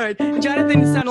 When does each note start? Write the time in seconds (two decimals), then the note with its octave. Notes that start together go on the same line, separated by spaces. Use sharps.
0.20 D4
0.38 D4
0.56 D4
0.74 D3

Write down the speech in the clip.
right, Jonathan, it sounded